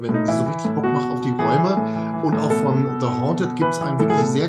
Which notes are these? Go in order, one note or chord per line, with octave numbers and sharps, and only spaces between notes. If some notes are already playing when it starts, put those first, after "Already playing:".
A2
D#4
E3 E4
E3
A2
B2 F#4
B2
B2
E3 G#4
E3
A2
E3
E3
A2
B2 A4
B2
B2
B2
B2
B2
E3 B4
E3
A2 A4
G#4
B2 A4